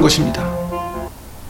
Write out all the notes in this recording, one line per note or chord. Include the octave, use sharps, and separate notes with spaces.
D2
F3
F3
F4
D2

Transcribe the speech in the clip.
것입니다.